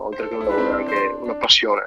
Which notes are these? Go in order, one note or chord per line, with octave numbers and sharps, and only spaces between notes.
C5
A4
A4
E4
D4 B4
C4
D4
C5
D4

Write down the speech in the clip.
oltre che un lavoro, è anche una passione.